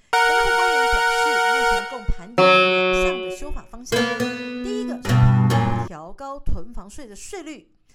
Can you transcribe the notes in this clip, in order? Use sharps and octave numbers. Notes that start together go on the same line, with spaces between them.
A#4 F#5
F#3
A#3 B3
B3
G2 B2
F#2 A#2